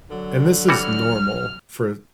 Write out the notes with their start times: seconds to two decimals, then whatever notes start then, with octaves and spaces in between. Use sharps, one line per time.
0.11 D3 F#3
0.69 E3 G3 F#4 F6